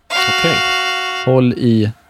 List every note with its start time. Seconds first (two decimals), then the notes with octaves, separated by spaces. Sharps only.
0.11 F#4 F5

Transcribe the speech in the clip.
Okej. Håll i